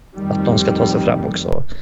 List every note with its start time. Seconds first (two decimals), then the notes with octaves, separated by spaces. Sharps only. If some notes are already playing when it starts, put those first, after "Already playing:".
0.16 F1 F2 D#3 G3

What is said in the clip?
Att de ska ta sig fram också.